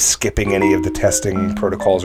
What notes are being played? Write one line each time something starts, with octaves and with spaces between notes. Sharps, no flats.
F#4
D#4
C5
G#3
D5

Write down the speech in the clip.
skipping any of the testing protocols